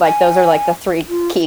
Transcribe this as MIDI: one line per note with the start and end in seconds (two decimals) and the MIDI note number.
0.06 0.71 80
1.09 1.28 65